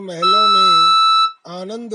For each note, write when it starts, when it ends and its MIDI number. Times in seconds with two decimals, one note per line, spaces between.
0.23 1.25 88